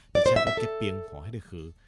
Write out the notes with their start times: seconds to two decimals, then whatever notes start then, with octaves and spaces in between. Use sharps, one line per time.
0.15 D5
0.26 C5
0.36 E5
0.47 E5
0.57 A4